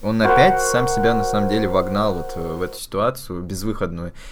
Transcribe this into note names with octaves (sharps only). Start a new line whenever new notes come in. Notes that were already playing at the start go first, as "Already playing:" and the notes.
F#4 A#4 C5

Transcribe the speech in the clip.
Он опять сам себя на самом деле вогнал вот э, в эту ситуацию безвыходную.